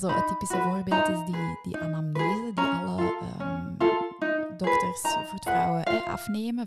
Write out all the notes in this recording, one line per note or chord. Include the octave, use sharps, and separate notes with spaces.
D#4 B5
F#4 B4
D#4 A#5
G#4 B4
D#4
G#4 B4
C#4 A#5
F4 A4
C#4
F4 A4
D#4
G#4 B4
D#4 A#5
G#4 B4 F#5
F4 F5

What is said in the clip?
zo het typische voorbeeld is die, die anamnese die alle um, dokters, voetvrouwen afnemen